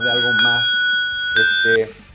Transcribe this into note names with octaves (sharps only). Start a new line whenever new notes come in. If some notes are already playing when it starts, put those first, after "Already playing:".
Already playing: F#6
F#6
G6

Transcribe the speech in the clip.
de algo más. Este,